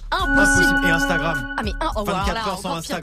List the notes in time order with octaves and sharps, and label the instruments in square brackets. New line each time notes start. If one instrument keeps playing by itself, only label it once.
[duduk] C#4 [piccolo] F#6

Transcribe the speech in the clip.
Impossible. Et Instagram. Ah mais un, oh, 24 alors là, heures sans encore Instagram.